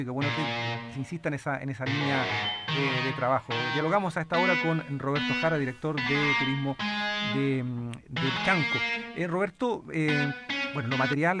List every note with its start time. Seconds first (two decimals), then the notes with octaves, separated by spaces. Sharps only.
0.23 A#2
1.87 A#2
2.01 G#2
2.15 F#2
2.29 G#2
2.69 D#3
2.78 C#3
2.88 D#3
3.51 D#3
4.34 B3
5.16 B3
5.98 B3
6.06 A#3
6.15 G#3
6.22 A#3
6.81 G#3
8.17 E3
8.26 F#3
8.36 G#3
8.44 A#3
10.09 B3
10.50 C#4
10.92 B3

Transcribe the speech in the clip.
y que bueno que se insista en esa, en esa línea eh, de trabajo. Dialogamos a esta hora con Roberto Jara, director de turismo de, mm, de Chanco. Eh, Roberto, eh, bueno, lo material